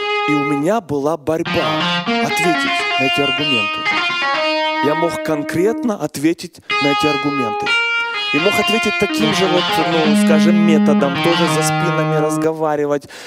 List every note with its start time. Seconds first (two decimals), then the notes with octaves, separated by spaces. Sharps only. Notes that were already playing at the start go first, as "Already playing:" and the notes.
Already playing: G#4
1.47 F3
1.63 D#3
1.80 F3
2.08 A#3
2.31 G#4
2.44 F4
2.55 C#4
2.67 F4
2.80 G#4
2.91 F4
3.38 D#4
3.86 G#4
3.93 D#4
3.97 F4
4.10 F4
4.22 C#4
4.34 D#4
6.71 G#4
7.67 A#4
8.14 G#4
8.38 F4
8.62 F4
9.09 D#4
9.22 D#3
9.33 F3
9.45 D#3
9.57 F3
9.69 G#3
9.81 F3
9.92 F3
10.05 G#3
10.99 F3
11.15 D#3
11.32 F3
11.48 D#3